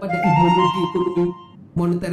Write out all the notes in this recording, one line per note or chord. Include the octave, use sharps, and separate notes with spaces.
F5
A5
A#5
A#5
C6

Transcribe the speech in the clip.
pada ideologi ekonomi moneter